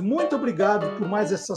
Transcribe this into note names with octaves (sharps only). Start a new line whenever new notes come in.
F#4 C5 D5 F5 G5
A4
D#5 E5
G3 F4 F#4 G#4 D5
A#3 A#4
D4 A5